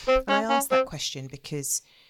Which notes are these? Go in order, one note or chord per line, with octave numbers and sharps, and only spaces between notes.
C4
C#4
C#4
C4